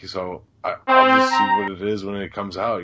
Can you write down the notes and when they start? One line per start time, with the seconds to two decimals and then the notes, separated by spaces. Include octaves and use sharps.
0.89 C4
1.32 A#5